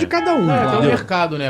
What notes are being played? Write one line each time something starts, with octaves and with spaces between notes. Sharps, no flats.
A4 G#5
G#4 F#5
B3 D5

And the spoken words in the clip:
de cada um. Não, é até o mercado, né?